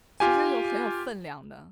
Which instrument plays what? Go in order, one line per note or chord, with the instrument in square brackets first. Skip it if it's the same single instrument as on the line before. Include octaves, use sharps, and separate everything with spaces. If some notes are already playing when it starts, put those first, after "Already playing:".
[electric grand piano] F4 G4 G#5